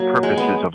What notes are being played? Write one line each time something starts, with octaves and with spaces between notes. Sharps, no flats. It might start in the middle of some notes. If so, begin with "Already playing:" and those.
Already playing: F#3 A#3
G#3
B3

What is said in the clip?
Purposes of